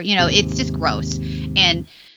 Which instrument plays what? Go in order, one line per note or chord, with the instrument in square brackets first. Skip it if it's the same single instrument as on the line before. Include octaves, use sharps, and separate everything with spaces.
[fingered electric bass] D#2 G#2 C3